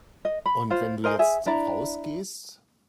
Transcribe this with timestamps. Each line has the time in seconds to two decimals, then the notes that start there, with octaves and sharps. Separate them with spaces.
0.25 D#5
0.46 B5
0.70 F4 C5
1.04 A#4 C5 D#5 G#5
1.19 G#4 E5 G#5
1.46 D4 E4 D5 A#5